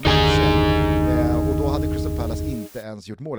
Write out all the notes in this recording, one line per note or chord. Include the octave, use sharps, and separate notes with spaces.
F#1 D#2 D3 D#4 G#4 G#5